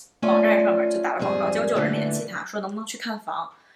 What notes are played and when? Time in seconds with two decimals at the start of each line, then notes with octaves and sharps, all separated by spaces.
0.22 A3 C#4 F4 D5 G#5
1.19 F2 G#2 G3 G#4
1.75 A#2 D3 E3 A3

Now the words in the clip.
网站上面就打了广告，结果就有人联系他说能不能去看房，